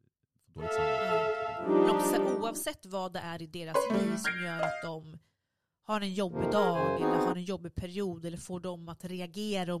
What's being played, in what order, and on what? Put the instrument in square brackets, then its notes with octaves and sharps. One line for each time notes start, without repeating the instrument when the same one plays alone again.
[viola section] A4 E5 F5
F3 G3 D4 D#4 G4
[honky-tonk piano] B4 C#5 B5 C6
G3 A3
F6 G6 G#6 A#6 C7 D7
D#5 F5
[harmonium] F2 C3 D#3 F3 A#3
G#4 A#4
F#2 C#3 C5 G#5
B3 C4 D#4 F#4 G#4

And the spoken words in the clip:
få dåligt samvete Ja. eller trycka ner dig. Men också så här, oavsett vad det är i deras liv som gör att de har en jobbig dag eller har en jobbig period eller får dem att reagera och